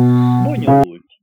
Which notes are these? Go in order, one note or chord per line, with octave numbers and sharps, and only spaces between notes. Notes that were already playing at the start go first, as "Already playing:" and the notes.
Already playing: B2
C#3